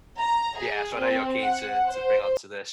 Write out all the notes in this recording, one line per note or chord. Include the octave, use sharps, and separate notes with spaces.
A#5
G#4
C4
F#5
C5